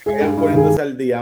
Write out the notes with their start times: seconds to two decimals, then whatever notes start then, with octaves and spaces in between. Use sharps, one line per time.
0.06 G#3 G#4
0.22 G2
0.37 G2
0.53 D#3 G#4